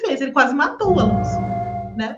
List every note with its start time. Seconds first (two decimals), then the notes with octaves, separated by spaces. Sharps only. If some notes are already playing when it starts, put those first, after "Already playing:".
0.84 B1 E2 G2 A#2 E3 G3 F5